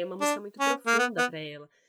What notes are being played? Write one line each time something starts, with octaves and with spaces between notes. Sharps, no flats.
D4
C#4
A#3
B3
B3